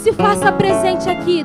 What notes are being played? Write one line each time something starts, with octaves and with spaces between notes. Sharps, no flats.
F#3
C#4
A3
F5